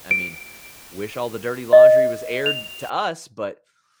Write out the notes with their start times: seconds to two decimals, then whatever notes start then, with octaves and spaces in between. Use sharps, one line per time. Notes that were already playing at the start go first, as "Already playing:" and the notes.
0.11 D7
1.73 D#5
2.46 F7